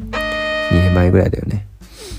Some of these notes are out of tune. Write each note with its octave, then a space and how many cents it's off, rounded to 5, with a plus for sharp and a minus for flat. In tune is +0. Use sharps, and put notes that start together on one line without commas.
D4 +10 D#5 +0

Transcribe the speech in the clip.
2年前ぐらいだよね。